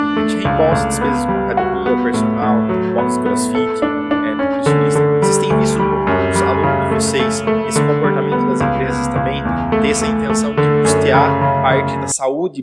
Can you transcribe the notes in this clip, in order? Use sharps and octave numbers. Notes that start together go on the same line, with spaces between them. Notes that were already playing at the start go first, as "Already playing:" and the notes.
Already playing: D4
A3
C#2
C#2
B3
G3
F#4
B3
A2
A2
F#3
B3
B3
A4
D4
D4
C#4
D3
D3
G3
D2
G3
F#2
G3
C#3
A3
A3
A3
D3
G3
B3
C#2
B3
C#2
E2
A3
A3
A3
D3
F#2
C#3
C#3
C#3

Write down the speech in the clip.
a gente reembolsa despesas com academia, personal, box crossfit, é, nutricionista. Vocês têm visto no, nos alunos de vocês esse comportamento das empresas também ter essa intenção de custear parte da saúde